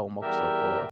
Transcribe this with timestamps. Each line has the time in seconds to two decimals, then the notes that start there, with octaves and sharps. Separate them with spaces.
0.22 E2 G3 G4 A#4 E5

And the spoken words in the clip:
om också på